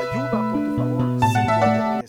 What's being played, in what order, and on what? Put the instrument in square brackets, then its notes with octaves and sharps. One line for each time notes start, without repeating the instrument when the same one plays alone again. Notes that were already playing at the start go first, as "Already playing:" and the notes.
Already playing: [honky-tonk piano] B4 E5
[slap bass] B2
A3
D4
B2
B2
[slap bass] A2 [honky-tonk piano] A5
[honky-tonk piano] F#5
[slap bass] A2 [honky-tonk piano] E5
[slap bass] A3 [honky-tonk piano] D5 F#5